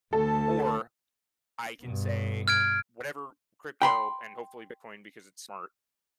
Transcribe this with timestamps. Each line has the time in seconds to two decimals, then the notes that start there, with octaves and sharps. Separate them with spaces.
0.13 D2 A4 A5
1.81 G2 B2
2.48 F6 G#6 D7
3.82 G5 B5 C6